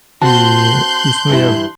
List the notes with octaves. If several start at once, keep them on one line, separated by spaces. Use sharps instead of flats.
C4 F#4 A5 C6 F#6 G6
G2 E3 E4